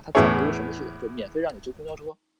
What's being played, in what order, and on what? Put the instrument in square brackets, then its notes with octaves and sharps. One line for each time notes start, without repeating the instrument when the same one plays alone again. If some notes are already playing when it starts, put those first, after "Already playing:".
[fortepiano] E2 A2 B3 E4 G#4 C#5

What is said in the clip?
他赞助一个什么系统？就免费让你坐公交车，